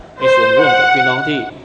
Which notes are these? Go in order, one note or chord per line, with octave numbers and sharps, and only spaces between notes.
C5
F#5